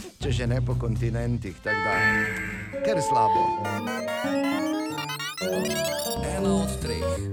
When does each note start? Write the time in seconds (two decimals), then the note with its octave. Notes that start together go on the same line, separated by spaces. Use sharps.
0.21 A#1 F#2 B2
1.67 A4
2.73 C#4
2.94 A4
3.35 F4
3.57 G#2
3.78 A#3
3.99 D#5
4.24 C#4
4.52 D#4
4.90 D3
5.41 F#2
5.54 D2
5.69 E4
5.87 D4
6.06 A#3
6.24 D3
6.38 G2
6.57 D#5
6.69 D#6
6.86 A#4
7.02 C#4